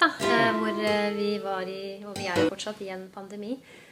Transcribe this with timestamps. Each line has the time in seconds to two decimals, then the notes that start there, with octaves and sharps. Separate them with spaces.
0.20 E4 F4 G4 E5
0.87 A4
2.16 G5
2.35 E3 D#4 F#4 B4 C5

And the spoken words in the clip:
da, eh, Hvor eh, vi var i Og vi er jo fortsatt i en pandemi.